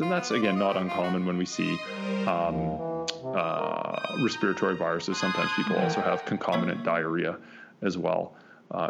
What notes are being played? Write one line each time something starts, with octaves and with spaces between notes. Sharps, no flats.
F4
B3
D5
F4
D#5
G4
F4
F#4
D#5 C6 D#6
G3 A#4 C5
D#2
E3
C3
D#6
A#4
D#6 G6
A#5
A5 C6 D#6 F#6 G#6
A3 A#4 F#5 G5
A#3 C#5 E5 C#6